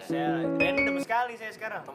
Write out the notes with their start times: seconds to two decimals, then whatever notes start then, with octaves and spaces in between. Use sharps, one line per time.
0.10 E3
0.27 E3
0.43 C#4
0.60 C#4 D#7
0.77 C#4 C#7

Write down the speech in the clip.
Saya random sekali saya sekarang.